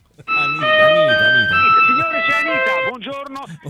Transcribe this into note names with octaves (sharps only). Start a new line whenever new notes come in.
E6
D#5
G6
E6
E5
C5